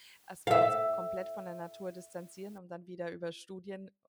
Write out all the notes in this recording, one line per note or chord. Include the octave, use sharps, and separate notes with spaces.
E5 F5